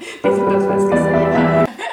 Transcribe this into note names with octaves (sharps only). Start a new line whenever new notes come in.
G3 B4
G3
G3
E2 D5
E2 E5
E2 E5